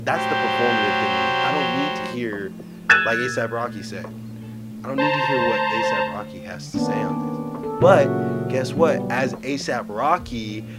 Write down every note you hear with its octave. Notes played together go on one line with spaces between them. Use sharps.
F#3 G4 C5
E6 F#6 G#6 A6 D#7 E7
C5 A5 A#5
D#3 A#3 B3 C#4 D4
A4
A#2 C#3 F#3 F#4 G#4 E5
G3 B3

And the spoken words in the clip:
That's the performative thing to me. I don't need to hear, like ASAP Rocky said. I don't need to hear what ASAP Rocky has to say on this. But guess what? As ASAP Rocky,